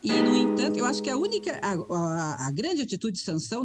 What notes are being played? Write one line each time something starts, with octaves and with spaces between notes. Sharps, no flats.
G#3 B3 D#4 G4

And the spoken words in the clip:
E, no entanto, eu acho que a única, a, a, a, grande atitude de Sansão